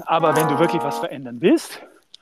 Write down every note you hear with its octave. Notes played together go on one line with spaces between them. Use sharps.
C#4
D#4
B3
A#3